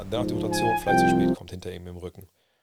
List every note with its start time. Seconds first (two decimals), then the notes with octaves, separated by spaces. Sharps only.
0.14 G#2 F3
0.51 G#5
0.87 C2 C3 F3 G5